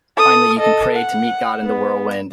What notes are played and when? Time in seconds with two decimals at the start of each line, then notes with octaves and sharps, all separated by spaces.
0.17 A4 D#6
0.59 A4 D#5
0.96 F#5
1.65 B3